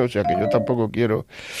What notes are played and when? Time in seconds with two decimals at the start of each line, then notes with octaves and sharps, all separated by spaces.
0.24 G3 F5
0.35 E5
0.44 D4 D5
0.54 C#5